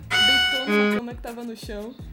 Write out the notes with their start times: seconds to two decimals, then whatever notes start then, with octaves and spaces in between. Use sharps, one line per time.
0.11 F#5
0.67 G#3